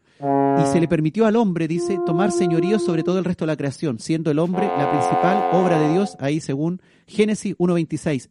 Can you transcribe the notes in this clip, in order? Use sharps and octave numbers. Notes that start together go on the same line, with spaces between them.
C#3
F4
F2 F#5